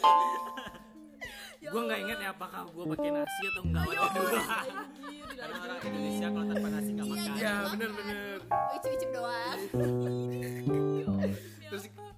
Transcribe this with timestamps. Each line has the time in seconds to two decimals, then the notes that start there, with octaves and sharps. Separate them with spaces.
0.04 C5 D5 A5 C6
2.85 D#3
2.99 D4
3.27 G5
3.42 E6
3.65 E2
3.92 E6
4.15 C#5
4.36 B5
5.81 G#2 G#3 C4
8.51 D#5 F5 G5 G#5 C#6
8.84 C5
9.74 B2
10.66 D3 G4
11.07 G2